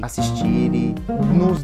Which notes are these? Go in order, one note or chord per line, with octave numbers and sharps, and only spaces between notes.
A#2
D#3 F#3
A#3
G#3
F#3
F3 G#3